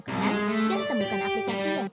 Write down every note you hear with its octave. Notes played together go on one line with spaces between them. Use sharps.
C2
G#3
A3
D5
G4
G3